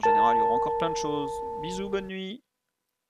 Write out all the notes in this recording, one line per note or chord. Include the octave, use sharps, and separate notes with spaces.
A#4 A5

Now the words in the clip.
général, il y aura encore plein de choses. Bisous, bonne nuit.